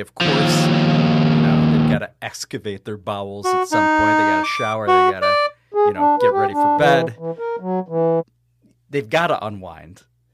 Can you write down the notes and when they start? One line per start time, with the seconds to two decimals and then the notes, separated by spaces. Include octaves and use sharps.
0.21 D#2 F3
3.44 F#4
3.71 D#4
4.44 D6
4.87 F#4
5.22 D5
5.74 G#4
5.97 D4
6.19 B4
6.31 G4
6.53 D4
6.77 E3
7.18 E3
7.39 A#4
7.60 F#3
7.88 E3